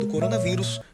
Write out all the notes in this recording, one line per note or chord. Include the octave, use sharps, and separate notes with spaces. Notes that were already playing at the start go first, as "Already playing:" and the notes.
Already playing: G#3 A#4
A#2 E5
C#5
A#2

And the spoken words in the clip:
do coronavírus